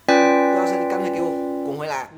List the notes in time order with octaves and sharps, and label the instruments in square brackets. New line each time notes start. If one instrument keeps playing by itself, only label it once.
[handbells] C#4 F4 B4 D5 G5 B6